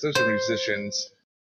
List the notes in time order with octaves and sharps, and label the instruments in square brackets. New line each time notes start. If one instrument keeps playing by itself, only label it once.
[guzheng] C5